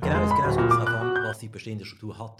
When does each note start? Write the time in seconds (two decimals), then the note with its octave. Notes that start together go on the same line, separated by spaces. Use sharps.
0.02 F1
0.14 G#3
0.31 B5
0.44 D1
0.58 A#2
0.71 D6
0.87 F#6
1.01 F#4
1.16 G6